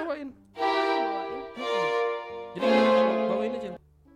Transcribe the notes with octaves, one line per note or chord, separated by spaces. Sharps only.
E4 G4 A#4
F4 A#4 D5
A3 C#4 F4 G#4 C5